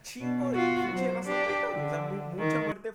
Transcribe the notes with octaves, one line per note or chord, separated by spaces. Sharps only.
B2
F4 F#4
F#3 C5
D4 G4
D3
D#3